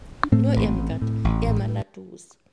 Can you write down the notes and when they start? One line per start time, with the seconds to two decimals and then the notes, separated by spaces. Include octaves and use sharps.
0.24 D4
0.32 A2 A3 C4
0.56 A1
0.78 A2
1.02 A2
1.24 A1
1.48 A2